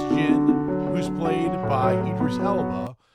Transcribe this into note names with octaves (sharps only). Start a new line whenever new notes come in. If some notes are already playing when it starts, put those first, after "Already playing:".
Already playing: D4 F#4
D3
D3
D3
F#3
F#3
F#3
F#4
F#3
A2
F#3
F#3
B3
F#3
F#4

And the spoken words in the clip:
jinn, who's played by Idris Elba,